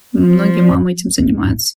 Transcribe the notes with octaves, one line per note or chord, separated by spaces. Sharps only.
F3 C4
D5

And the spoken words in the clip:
Многие мамы этим занимаются.